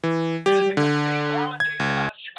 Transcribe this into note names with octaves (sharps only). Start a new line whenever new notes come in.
E3
G4
D3
G#6
C#2